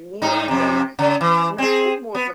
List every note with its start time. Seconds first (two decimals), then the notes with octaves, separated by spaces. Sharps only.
0.22 G#2 D#4
0.48 F2 C3
0.99 C#3
1.21 E3
1.58 C4 G#4
2.15 B3